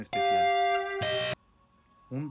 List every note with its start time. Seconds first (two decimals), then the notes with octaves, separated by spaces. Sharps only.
0.13 G4 F5
1.02 B1 D#5